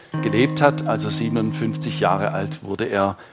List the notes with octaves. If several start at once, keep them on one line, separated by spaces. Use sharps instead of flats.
D#3 C4